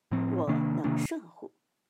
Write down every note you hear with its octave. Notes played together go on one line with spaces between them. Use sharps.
A2 F3 C4
C3 D#3 A#3 D4
C3 D#3 A#3 D4